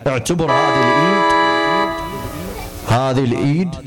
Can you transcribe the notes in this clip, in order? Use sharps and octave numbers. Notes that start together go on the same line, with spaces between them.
E4 G#4 D5 B5